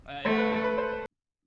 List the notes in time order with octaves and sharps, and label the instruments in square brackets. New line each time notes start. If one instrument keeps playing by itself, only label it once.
[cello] A3 [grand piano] C5
[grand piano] A4
B4
A4
B4
C5